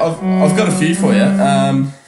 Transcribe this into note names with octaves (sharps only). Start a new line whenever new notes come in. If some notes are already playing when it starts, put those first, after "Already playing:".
F#3
G3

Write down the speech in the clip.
I've, I've got a few for you, um,